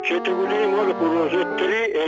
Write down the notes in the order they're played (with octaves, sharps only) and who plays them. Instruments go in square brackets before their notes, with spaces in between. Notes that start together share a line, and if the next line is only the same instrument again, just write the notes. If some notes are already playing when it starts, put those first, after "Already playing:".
Already playing: [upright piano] F#4 G#4
[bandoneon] A#3
G3
[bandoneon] C#4 [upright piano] F#4 G#4
[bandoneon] G3
A#3
A#2
F3
D4
[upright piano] G#4
[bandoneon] A3 [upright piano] G4 A4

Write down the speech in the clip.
4 години, могат да продължат 3,